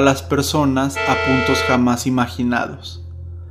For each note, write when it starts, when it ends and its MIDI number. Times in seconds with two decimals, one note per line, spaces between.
0.95 1.75 69
0.95 1.75 70
0.95 1.75 76
0.95 1.75 81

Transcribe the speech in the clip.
las personas a puntos jamás imaginados.